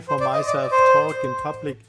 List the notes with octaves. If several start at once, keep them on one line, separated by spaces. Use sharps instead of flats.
C5
D5
D#5
D5
C5